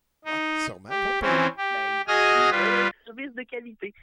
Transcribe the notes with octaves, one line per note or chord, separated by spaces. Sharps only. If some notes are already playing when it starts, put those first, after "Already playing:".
D#4
G4
E3 C4 C#4
G4
F#4 G#4 D#5 G#5 D#6 F6
G3 F4 B4